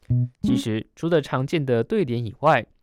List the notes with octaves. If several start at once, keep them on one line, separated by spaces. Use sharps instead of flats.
B2
G#3 C#4